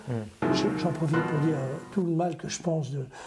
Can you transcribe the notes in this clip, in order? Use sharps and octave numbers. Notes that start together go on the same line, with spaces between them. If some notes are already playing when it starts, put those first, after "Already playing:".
D#2 C3 D#3 F3 F#3 G#3
G2 B2 F3 A#4 C6 F#6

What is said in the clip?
Mmh. J'en profite pour dire euh, tout le mal que je pense de